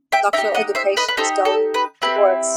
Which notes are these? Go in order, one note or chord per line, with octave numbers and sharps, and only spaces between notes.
E5 G5
D#4 G4 E5 G5
D#5 F#5
C5 E5
B4 D#5
B4
D#4 G4 A4 C5
A4
B4
C4 E4 G4 B4